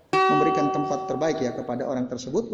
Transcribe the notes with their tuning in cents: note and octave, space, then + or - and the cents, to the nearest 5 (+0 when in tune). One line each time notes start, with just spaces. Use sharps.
F#4 +45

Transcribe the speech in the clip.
memberikan tempat terbaik ya kepada orang tersebut.